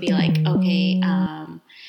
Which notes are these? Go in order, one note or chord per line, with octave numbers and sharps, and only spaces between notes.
F#3
E3
D#3
F#3